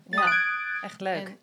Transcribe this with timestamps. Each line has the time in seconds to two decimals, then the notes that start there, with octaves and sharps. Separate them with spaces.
0.13 A6
0.18 D#6
0.22 F#6
0.27 D7
0.32 G#6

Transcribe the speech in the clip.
Ja, Ja. echt leuk.